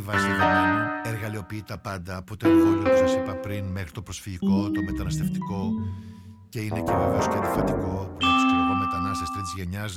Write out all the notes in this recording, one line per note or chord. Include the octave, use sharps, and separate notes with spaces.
G2 E6 F#6 A6
D4 D#5 F#5 A#5 D#6 G6
E3
C4
G3
D#4
A#6
C2
D#3
F#3
B5
A3
G2
E2
F2 A#2 C#3 F#3 C4 D#4
G3 A3 D#4 F#4 A#4 C5
F3 A#3 C4 E4 C5 D5
G1 C#2 F#2
C4 D6 E7 G7